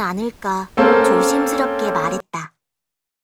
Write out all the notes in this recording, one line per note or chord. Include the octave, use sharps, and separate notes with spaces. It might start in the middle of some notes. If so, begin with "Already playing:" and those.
A#3 C4 C#4 A4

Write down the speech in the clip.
않을까 조심스럽게 말했다.